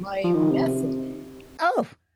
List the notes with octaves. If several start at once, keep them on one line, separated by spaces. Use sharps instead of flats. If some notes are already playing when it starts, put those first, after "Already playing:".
F3
D#3
C3
C3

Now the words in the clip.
my method. Oh,